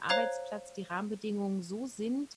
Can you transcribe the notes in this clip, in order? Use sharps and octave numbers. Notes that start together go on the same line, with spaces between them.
C5 C#5 F5 A#5 F#6 G#6